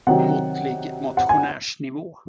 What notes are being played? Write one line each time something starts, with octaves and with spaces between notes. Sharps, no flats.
C3 D#3 F#3 F#5
F#5
G#5